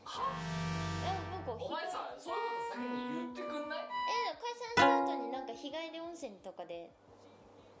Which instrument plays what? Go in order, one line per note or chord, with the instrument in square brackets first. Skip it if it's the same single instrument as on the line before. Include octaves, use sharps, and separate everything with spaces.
[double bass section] F#1 E3 [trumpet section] A3 A#3 G4
[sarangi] A#4
B3
D5
B5
[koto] C#4 F4 B4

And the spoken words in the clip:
は？いやなんかお前さそういうこと先に言ってくんない？え解散した後になんか日帰り温泉とかで